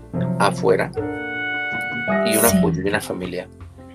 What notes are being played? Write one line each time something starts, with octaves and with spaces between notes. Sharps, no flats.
C3 F3 F#3
D4 A4 A#4 F#5
G3 E5 G#5 D#6 A#6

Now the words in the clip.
afuera y un apoyo y una familia.